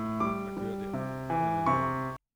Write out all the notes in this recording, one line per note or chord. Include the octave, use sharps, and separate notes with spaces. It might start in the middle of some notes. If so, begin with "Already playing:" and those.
Already playing: A2
G3 D6
G3
C3
E3
C3 C#6